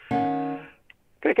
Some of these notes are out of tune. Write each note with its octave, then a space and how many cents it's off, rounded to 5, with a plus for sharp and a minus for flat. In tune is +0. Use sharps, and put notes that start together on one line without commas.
D#3 +0 C#4 +0 F#5 -35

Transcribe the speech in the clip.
Kyk,